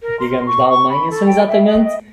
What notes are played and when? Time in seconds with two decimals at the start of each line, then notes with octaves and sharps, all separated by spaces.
0.02 A#4
0.19 C6
0.47 C#6
0.68 C#6
0.89 B5
1.10 A4
1.26 G5
1.47 E5
1.65 D#5
1.84 D#5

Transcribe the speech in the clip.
digamos, da Alemanha são exatamente